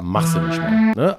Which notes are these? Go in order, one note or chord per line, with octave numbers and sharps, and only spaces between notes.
E3
E3
A3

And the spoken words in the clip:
machst du nicht mehr. Ne?